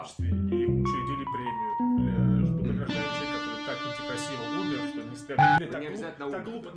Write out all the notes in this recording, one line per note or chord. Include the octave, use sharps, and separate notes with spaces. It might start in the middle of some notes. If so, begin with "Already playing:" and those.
F2
G3
F4
C2
C#6
B5
A#5
B3
B1
B1
E3
B1
D4
D3 G5 G#5 F#6